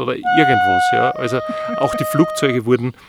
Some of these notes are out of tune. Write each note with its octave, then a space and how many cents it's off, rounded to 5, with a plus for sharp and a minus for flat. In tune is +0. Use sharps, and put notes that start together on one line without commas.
F#5 -25
D#5 +0